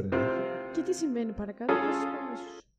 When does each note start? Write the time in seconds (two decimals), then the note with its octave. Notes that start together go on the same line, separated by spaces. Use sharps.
0.12 C3 C4 F4
1.69 C#4 F4 G#4 A4